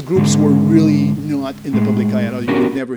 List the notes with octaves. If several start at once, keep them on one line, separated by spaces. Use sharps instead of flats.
G#2 D3 G#3
A2 G#3
B3 C#4 D4 F#4 G4 A#4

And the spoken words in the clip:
groups were really not in the public eye at all. You would never